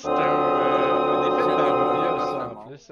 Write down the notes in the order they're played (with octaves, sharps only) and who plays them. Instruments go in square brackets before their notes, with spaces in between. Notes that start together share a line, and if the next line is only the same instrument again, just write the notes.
[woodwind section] D2 F3 F#3 C4 D#6